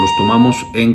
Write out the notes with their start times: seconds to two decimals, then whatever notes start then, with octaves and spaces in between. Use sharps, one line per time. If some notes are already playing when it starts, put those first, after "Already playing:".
Already playing: A#5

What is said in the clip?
los tomamos en